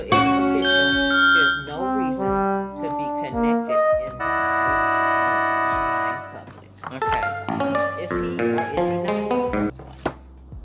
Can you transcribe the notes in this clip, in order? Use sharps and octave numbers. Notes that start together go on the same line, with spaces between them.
C#4 F#4
G6 G7
F6
C4
G3
D4
A#3
D#5
E4 D5 D#5 F#5 E6
A4
F5
A1
C#4
D5
F2
A#2
G#5
F3
G#3
B3
G#2